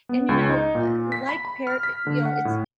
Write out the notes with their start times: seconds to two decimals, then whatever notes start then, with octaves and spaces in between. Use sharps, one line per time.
0.09 B3
0.29 C#2
0.50 D#4
0.75 A#2
1.12 B6
1.29 B5
1.45 B5
1.67 F6
1.83 B6
2.07 D3
2.25 F#5
2.45 A2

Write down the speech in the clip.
And you know uh, like parrot you know it's